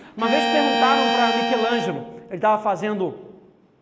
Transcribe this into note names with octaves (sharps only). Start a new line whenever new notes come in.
A#3 G5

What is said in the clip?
Uma vez perguntaram para Michelangelo, ele estava fazendo,